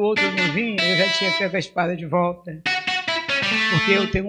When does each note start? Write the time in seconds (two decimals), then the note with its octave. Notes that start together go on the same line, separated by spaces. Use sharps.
0.17 D4
0.38 D4
0.79 E4
2.67 F#4
2.88 F#4
3.09 E4
3.30 C#4
3.43 G3
3.51 A3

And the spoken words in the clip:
outro não vir, eu já tinha pego a espada de volta. Porque eu tenho